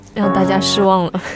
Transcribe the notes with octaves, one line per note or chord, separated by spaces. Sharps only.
F#2 C#3 F#3 C#5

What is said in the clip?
让大家失望了。